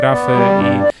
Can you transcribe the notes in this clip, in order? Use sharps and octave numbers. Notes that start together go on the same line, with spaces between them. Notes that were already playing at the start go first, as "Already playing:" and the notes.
Already playing: D5
B3
G3
G2